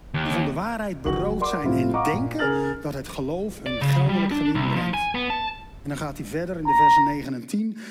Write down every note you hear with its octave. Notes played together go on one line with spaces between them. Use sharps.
D#2
F#1 F#4 F#5 F#7
A#4 D5 F#5 C6 D6
A2 C3 F3 C4 E4 F4
D#5 F5 F#5 A#5 C#6 D6
A#2
C#3 G#4 A#4 F6 A6 F#7
D5
C#3
G3
D4
C2
F3
G#5
B3
A5
A#5